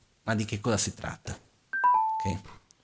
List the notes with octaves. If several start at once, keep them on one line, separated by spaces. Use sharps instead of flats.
G6
B5
A5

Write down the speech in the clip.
ma di che cosa si tratta. Okay?